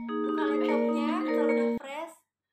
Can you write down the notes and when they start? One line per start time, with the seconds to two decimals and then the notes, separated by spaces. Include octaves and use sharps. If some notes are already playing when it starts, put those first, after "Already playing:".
Already playing: A#3
0.09 D#4 G#4
0.24 G4
0.29 D#4
0.38 G#4
0.48 A#3
0.54 G#4 C5
0.68 A#3 A#4 D5
0.89 D#4
1.09 D#4
1.21 C5
1.28 A#3 A#4 D5
1.49 A#3